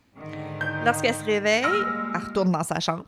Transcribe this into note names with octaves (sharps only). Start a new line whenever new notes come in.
G#2 D3 D#3
G6
A#2 G3 G#3 E6 F6 A#6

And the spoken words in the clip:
Lorsqu'elle se réveille, elle retourne dans sa chambre.